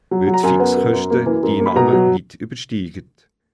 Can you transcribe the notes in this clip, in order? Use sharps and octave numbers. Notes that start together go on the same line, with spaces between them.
F#3
F#3
A#5
F#2 G#5
B3
F#2
F#2
A#3
E3
F#2
A#3
B5
B2 A#5
F#3